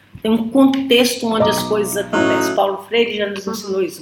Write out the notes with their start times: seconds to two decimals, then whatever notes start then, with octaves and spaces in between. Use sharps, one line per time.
1.40 B1 D#5 A#5 D6
2.13 A1 A2 F#3 A3 D#4 F6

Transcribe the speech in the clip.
Tem um contexto onde as coisas acontecem. Paulo Freire já nos ensinou isso.